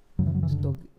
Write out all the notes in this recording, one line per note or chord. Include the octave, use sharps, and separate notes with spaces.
F#2 C#3 F#3
E3
F#3
E3
D3